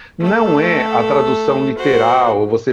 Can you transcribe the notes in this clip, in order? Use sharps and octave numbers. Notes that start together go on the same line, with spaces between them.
A3 A4
F#4 C5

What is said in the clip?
Não é a tradução literal, você